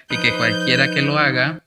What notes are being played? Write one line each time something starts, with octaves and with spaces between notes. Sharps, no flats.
F3 D#4 B4 G6